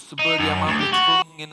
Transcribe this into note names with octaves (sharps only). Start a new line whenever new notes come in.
D#4
F#2
D2
G4
F#4